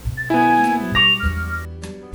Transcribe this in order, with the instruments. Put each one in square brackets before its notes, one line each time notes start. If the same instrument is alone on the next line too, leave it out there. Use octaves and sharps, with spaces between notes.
[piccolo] A6
[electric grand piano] B3 E4 [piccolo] G#5
[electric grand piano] C#6 D6 A#6 [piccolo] F7
[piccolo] F6